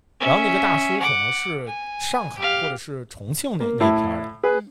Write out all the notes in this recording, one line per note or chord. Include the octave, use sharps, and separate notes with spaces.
C#4 E5
F#5 D6
G#5
G4 F5
A#3
A2 E4
G#4 B4